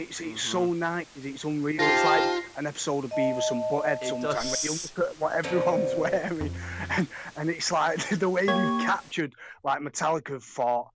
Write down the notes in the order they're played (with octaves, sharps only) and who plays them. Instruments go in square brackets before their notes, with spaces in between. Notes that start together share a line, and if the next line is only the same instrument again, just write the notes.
[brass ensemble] D#4 G4 C5 [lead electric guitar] F4 [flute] A5 [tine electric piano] A#6 C7
[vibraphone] D#5 A5
[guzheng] F2 B2 D3 F3 F#3
[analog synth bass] F2
[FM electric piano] A#3 G4 C#5 G#6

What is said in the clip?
It's it's mm-hmm. so nice. It's unreal. It's like an episode of Beavis and Butthead. It sometimes does. you look at what everyone's wearing, and, and it's like the way they've captured like Metallica thought.